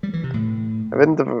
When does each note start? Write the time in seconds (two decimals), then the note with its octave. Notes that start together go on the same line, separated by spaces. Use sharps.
0.03 G3
0.13 E3
0.24 C3
0.34 A2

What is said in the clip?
Jag vet inte,